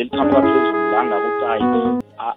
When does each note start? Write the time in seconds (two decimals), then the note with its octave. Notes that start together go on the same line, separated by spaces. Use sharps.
0.13 C#4 G#4
0.22 D4
0.32 C#4
0.42 E4 G#4
0.73 G#4
1.02 G#4
1.60 B3 F#4
1.73 A#3
1.85 B3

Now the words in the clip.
elichamuka phezulu la ngakutayi a-